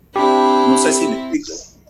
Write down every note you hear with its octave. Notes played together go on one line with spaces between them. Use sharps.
C4 D4 E4 G4 B5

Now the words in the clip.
No sé si me explico.